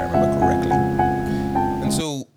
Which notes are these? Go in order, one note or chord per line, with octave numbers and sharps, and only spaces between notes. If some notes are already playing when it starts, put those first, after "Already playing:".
Already playing: F2 F#5 G#5
C#3 F3 G#3 E5 F#5
F2 F#5 G#5
C#3 F3 G#3 F#5 G#5
F2 F#5 G#5
C#3 F3 G#3
F2 G5 A5
C#3 F3 G#3